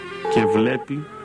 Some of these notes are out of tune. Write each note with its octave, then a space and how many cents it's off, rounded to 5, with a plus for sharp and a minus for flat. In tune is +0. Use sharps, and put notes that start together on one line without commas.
A4 +0 G#5 +0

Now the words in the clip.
και βλέπει